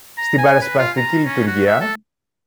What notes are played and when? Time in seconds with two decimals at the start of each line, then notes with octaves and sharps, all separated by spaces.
0.18 A#5
0.38 G#5
0.62 B4
0.79 F4
0.97 A#5
1.26 C#4
1.47 F#4
1.67 E5
1.81 A4